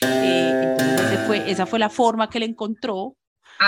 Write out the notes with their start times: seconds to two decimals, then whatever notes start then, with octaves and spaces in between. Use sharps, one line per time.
0.02 C3
0.79 C3
0.97 A2